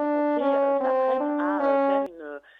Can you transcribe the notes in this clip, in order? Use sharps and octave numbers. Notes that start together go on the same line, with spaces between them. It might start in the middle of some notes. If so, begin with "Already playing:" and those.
Already playing: D4
C#4
C4
D4
C#4